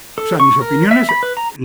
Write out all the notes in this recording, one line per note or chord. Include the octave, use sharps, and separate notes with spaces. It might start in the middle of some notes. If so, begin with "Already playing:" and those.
A4
C#6
A#4
E5
B5
B4
A#5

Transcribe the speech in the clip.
o sea, mis opiniones